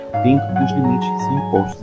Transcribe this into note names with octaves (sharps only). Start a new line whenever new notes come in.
G#2 F5
F#5
F#3
F#5
G#5
F#3 A#5
A#5
G#2 A#5
G#5
F#5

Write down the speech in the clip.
dentro dos limites que são impostos.